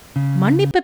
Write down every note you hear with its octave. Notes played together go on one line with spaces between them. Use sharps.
C#3